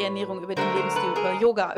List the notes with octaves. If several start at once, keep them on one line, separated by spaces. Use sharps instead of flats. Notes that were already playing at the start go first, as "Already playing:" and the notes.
Already playing: A2 B4 C#5
D3 F#3 A3 A#4 C5
A#4 C5
A4 B4
G#4 A#4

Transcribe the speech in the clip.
Ernährung, über den Lebensstil, über Yoga,